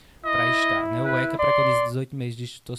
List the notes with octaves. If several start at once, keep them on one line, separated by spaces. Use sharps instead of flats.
E4 D#5
B4
D5 C6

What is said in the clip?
para estar. Né? O ECA preconiza 18 meses de